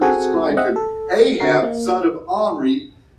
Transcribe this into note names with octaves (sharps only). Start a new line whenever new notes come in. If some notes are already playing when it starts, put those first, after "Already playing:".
C4 F#4 G#4 A4 F#5 G#5
C4 D#5 E5 F#5
A4
D3 F#4 A#4 C7
A#3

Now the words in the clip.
describes him. Ahab, son of Omri,